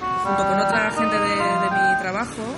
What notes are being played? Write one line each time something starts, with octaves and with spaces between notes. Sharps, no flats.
F#4
G3
A#4
D#4
F4
G5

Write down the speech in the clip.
junto con otra gente de, de mi trabajo,